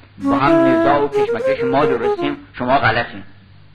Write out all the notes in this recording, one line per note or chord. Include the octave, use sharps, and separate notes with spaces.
C#4
E4
G#4
A#4
A#4
C5
A#4
A#4
G#4
F4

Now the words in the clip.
با هم نزاع و کشمکش ما درستیم شما غلطیم